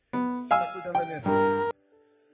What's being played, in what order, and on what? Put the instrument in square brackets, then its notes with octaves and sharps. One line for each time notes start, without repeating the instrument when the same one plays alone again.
[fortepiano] B3
F5 G#5 E6
G5
[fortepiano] G2 [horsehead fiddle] A#4